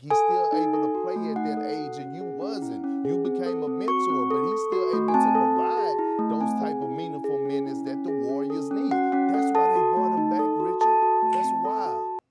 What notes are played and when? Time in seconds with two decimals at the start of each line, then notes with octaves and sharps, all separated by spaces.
0.10 A4 G#5
0.32 A4
0.52 D#4
0.73 A4
0.95 F#4
1.16 A3
1.36 D#4 F#5
1.57 A4
1.78 F#4
1.99 C#4
2.21 G#4
2.42 C#4
2.62 E4
2.84 C#4
3.05 G#4
3.25 C4
3.46 A4
3.67 C4
3.88 F#4 C#6
4.10 C4
4.31 A4
4.52 A4
4.72 F#4
4.93 A3
5.08 G#5
5.14 C4 A5
5.35 A4
5.56 F#4
5.77 G#4
5.99 E4
6.19 A3
6.41 C4 G#5
6.61 G#4
6.82 E4
7.03 C#4
7.24 G#4
7.45 C#4
7.66 E4
7.87 C#4
8.08 G#4
8.29 C#4
8.50 A4
8.71 C#4
8.91 F#4 F#5
9.12 C#4 F#5
9.34 A4 F#5
9.55 A4 A5
9.76 F#4
9.97 A3
10.17 D#4
10.39 A4
10.60 F#4
10.81 A4 A5
11.02 F#4
11.22 A3
11.44 C4
11.65 A4
11.86 F#4